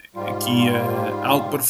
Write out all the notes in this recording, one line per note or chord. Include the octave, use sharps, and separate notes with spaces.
G#2 G3 F4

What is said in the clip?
aqui uh, a